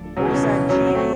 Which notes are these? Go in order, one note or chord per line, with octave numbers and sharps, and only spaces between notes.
C#3 F#3
B2 E3
C#3
B2 E3
C#3 F#3
F#3
A3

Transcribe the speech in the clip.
ousadia e